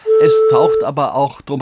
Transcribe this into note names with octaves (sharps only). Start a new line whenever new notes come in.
A4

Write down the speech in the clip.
Es taucht aber auch